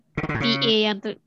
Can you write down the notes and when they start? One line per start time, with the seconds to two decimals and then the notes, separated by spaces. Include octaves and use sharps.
0.17 C#3
0.23 D#3
0.29 D3
0.35 A2
0.40 C#3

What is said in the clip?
PA yang tu